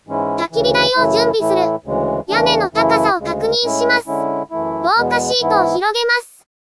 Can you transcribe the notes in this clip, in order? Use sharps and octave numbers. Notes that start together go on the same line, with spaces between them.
G#2 E3 G#3 C#4 E4
D2 C#3 E3
F#2 C#3 E3 A3 E4
A2 E3 A3 E4
D2 C#3 E3 G#3
E2 C#3 E3 A3 D4
F#2 C#3 E3 A3 E4
D2 C#3 G#3
A2 G#3 C#4 E4
D3 G#3 C#4 E4
F#2 E3 A3 E4
E2 B2 G#3 B3
G#2 E3 B3 E4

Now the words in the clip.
焚き火台を準備する。屋根の高さを確認します。防火シートを広げます。